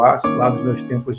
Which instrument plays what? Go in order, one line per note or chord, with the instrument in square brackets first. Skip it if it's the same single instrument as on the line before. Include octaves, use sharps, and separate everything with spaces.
[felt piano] D#3 A#3 C#4 [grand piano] C#5 D6